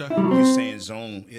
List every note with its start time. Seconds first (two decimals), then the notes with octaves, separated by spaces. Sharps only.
0.10 E4
0.17 G3
0.24 F#3
0.31 C4